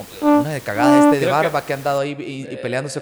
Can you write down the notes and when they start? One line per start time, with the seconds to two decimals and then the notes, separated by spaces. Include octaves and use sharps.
0.24 D4
0.78 D4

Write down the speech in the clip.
una de cagada este de Creo que- barba que, han dado ahí y, y peleándose